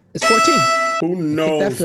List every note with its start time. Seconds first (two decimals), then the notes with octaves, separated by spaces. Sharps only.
0.23 E5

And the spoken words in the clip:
It's 14. Who knows?